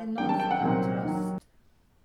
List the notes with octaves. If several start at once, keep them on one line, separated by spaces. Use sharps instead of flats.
F#2 D#3 G3 D4 G5
A5
G5
F#5
C2 A#2 F#3 C4 D#4
D#2 D#3 F#3